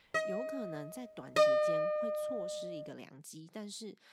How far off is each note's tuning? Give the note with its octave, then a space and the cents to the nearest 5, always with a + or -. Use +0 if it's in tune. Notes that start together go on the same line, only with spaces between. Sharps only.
D#5 +20
D#5 -45